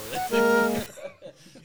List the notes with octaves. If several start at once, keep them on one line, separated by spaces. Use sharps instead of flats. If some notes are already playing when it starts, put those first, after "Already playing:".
F#5
G#3 A#3 A#4